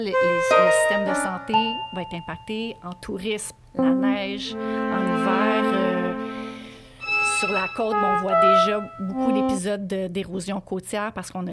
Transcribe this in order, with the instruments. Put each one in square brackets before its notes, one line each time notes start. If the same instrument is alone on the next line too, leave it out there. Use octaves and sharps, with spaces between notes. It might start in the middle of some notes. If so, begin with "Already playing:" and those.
[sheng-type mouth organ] C5
[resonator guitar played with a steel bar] A#4 D#5
[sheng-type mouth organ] A#5
C#4 D4
[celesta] A5 F7
[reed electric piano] C4
[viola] A3 C4
[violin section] G#4 E6
[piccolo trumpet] G#4
E5
[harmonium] C4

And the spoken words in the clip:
Le système de santé va être impacté en tourisme, la neige, en hiver. euh, sur la côte, bon, on voit déjà beaucoup d'épisodes de- d'érosion côtière parce qu'on a